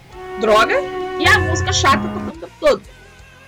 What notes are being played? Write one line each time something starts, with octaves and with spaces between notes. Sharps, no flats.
F#4
D4
E1 F#2 C5 A6 E7
C#2 G#2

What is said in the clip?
droga e a música chata tocando o tempo todo.